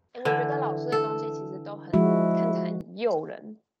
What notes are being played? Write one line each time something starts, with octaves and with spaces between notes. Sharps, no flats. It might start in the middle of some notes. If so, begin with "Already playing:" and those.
D3 E3
A4
F3 G#3 E4 F#4